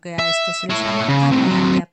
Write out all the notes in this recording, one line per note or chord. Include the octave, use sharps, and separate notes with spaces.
E5
E4 C#5
C#3
A2 C3
F#3 C4